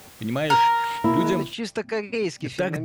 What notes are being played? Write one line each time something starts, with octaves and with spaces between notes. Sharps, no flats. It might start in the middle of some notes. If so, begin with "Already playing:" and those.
A#4
D#2 A#3 E4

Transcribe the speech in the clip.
Понимаешь, ну, людям... Ну, это чисто корейский феномен.